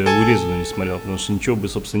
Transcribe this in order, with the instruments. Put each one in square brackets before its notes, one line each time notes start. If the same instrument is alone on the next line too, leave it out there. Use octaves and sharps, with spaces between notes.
[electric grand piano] A4 G#5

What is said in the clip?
я урезанную не смотрел, потому что ничего бы, собственно,